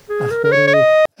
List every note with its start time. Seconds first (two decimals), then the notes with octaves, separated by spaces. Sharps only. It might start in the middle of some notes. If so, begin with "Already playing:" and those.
0.09 G#4
0.31 A#4
0.44 A#4
0.52 C#5
0.68 C#5
0.74 D#5